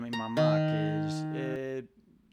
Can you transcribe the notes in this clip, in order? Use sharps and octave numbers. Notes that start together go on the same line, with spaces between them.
A#5
D#3